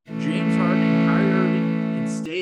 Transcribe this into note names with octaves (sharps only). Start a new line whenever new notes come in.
E3 A3 C#4